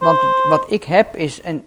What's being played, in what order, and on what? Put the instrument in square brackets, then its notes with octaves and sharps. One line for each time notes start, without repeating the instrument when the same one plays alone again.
[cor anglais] C5